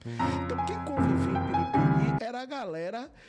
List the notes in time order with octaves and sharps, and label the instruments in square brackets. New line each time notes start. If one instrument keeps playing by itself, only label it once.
[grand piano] F2 C#3 F3 A#5
G#5
F#1 F2 C3 E3
G5
G#5
D2 C3 E3 G3 G#5